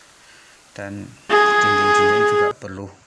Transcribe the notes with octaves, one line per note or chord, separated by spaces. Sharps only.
G#4